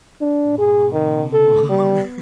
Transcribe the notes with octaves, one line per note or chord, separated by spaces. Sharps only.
D4
G#4
D#3
A4
G3